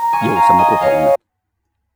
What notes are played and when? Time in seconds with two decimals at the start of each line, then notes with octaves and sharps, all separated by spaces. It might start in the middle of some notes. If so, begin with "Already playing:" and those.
Already playing: A#5
0.13 G#5 C#6
0.21 F5
0.28 G#5
0.35 F5 A#5
0.59 D#5 G#5
0.72 D#5
0.81 C#5 F5